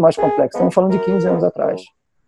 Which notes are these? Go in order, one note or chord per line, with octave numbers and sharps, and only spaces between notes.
F#2 G#4
F3 G#3 B3
F#2 A#4
F3 G#3 B3
F#2